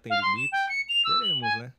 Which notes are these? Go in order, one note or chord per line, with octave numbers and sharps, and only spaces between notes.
F5
C6
E7
G5
C#7
F7
E6
F#7
G#5